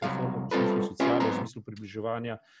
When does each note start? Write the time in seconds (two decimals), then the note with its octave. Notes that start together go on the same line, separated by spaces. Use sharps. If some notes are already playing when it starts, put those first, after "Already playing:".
0.02 C2 F#3 F5
0.51 G3 C4 F4 A4 B4
1.00 C#4 F4 G4 B4 E5 F5
1.20 G#2 F#3 B3 C4 A#5